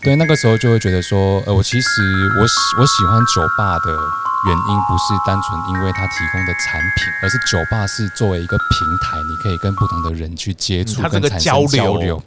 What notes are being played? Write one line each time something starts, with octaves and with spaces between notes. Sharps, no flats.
A#6 C#7
G#6 C7
G6
G6
G6 A#6
G#6 C7
F6 G#6
G6
E6
F6
E6
C#6
E6
E6
G6
F6
E6
E6
C#6
C#6
C6
A#5
G#5
A#5
C6
C#6
E6
F6
G6 A#6
A#6 C#7
G#6 C7
A#6 C#7
G#6 C7
G#6 C7
G6 A#6
F6 G#6
G6
F6
E6
E6
E6
C#6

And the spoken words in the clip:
对，那个时候就会觉得说，呃，我其实我喜我喜欢酒。酒吧的原因不是单纯因为它提供的产品，而是酒吧是作为一个平台，你可以跟不同的人去接触，跟产生交流。